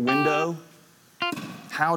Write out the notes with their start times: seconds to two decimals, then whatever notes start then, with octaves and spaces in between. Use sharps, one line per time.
0.09 G4
1.22 F4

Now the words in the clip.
window? How